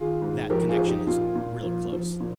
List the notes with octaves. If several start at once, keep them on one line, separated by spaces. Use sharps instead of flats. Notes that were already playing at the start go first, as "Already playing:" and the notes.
Already playing: D#3 F4 G#4
G#2
F3 G4 A#4
F4 G#4
F3
D#4 G4
A#2 F4
A#2
F3
F3
A#2